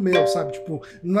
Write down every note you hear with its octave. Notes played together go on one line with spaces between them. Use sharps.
G4 D5 F5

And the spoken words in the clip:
meu, sabe? Tipo, não